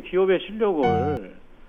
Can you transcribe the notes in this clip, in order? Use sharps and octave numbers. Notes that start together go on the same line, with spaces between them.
F#2 D3 F#3 F#5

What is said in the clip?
기업의 실력을